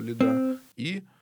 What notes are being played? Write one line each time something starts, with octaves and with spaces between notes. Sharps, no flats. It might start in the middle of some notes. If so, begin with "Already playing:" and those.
C4